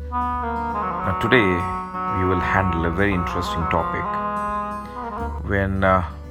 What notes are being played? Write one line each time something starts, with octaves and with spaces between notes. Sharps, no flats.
B3
A#3
G#3
F#3
F3
F#3
F#3
F3
F#3
F3
G#3
F#3
F3
G#3
B3
A#3
G#3
A#3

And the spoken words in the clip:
Now, today we will handle a very interesting topic. When uh,